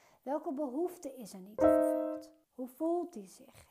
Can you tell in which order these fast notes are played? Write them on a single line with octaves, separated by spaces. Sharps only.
C5 D#4 E5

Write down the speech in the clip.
Welke behoefte is er niet vervuld? Hoe voelt hij zich?